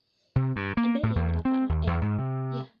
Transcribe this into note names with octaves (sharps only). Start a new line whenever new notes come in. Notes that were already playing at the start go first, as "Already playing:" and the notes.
C3
G2
A#3
A2
E2
C4
D#2
E2
G#2
C3